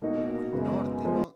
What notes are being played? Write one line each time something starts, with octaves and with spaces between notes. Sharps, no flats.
B2 A#3 D#4 F#4
F#2 C#3 G#3 B3
F3 G#3 B3